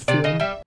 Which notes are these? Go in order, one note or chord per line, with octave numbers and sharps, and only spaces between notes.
C3 D5
C#3 D#5
G3 E5